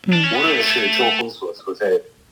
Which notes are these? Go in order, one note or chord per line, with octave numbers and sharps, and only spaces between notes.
D4
C#4
B3
A3